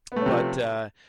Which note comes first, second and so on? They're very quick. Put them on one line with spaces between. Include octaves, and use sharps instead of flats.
B3 A3 C#4 C3 F3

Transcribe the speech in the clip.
but uh,